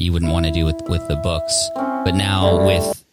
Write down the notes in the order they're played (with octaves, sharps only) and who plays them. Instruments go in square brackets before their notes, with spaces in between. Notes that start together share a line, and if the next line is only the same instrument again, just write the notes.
[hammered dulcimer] E4
E5
C4 C#4
D3 G3 A3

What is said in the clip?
you wouldn't want to do with with the books. But now with